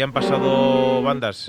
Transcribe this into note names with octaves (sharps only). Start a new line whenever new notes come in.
F#3 G3 A3 A#3 C4
B3 G#4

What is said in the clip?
han pasado bandas